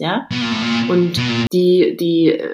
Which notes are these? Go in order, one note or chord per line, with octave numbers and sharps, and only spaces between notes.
B2
A#2
A2
A#2
B2
A#2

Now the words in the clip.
ja, und die, die